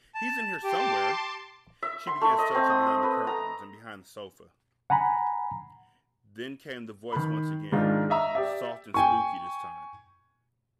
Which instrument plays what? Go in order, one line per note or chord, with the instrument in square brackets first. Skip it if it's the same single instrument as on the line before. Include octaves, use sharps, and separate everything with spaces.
[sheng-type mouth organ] A5
[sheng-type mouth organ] G4 [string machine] A5 C6 D6
[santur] E5
C6
A3
D#5
C4
D#6
D#5
B4
A#5
[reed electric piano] F#5 G#5 A#5 B5
[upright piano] D#3 B5
G#2 D#3 G#3 D4 D#4 F4
D#5 E5 A#5
G4 D5 E5
G5 G#5 C#6